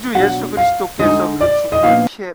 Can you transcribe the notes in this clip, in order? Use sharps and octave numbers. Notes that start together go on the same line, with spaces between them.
B2 F#3 D4 F#5
F5
D3 G#3 D#4 D#5
D5
D#5
A#2 F3 B3 D4 F5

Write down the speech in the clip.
주 예수 그리스도께서 그 죽음을 피해